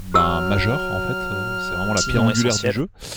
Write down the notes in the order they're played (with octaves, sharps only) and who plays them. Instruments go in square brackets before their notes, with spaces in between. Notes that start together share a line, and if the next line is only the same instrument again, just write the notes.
[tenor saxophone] F#3 [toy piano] G4 E6 [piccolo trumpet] F6